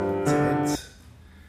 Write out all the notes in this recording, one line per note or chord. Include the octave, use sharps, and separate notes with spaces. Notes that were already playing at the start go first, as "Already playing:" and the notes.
Already playing: G2 F3
D3